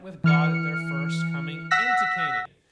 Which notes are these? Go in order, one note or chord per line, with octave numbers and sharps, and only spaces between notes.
E3 F6 C#7
F#5 E6 F#6 A#6 B6